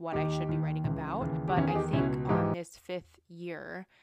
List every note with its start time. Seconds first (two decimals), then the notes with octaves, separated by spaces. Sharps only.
0.12 D#2 D#3 D#4 G4
0.49 D#2 D#3
0.84 C#2 C#3 E3
1.21 D#2 C#3 E3
1.48 G4
1.57 E2 D#3 C#4 E4
1.68 G#4
1.75 D#4 G4
1.93 C#2 B2 C#4 E4
2.29 G#2 E3 D#4 G4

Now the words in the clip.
what I should be writing about. But I think on this fifth year